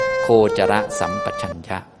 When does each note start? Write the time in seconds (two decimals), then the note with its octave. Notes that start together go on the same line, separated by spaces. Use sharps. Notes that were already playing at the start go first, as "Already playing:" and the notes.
Already playing: C5
0.45 A#4
0.59 A#4
0.75 C5
0.89 D5